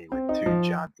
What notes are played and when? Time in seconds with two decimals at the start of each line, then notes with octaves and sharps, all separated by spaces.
0.12 C4
0.29 D#4
0.46 F3